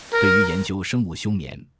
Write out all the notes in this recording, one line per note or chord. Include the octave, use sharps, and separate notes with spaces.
A#4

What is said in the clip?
对于研究生物休眠、